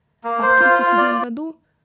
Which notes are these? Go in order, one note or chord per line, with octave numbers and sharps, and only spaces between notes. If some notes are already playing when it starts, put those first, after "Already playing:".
A#3
C5
F4
F4
D5